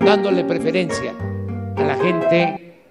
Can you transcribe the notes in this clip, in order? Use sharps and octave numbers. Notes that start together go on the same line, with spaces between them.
A#3 G4 A#4
C#4
A#3
A#3 A#4 C#5
G2
A#3
A#3 G4 A#4
G#4 C5
E4
C5 E5
G3 G5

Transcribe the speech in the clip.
dándole preferencia a la gente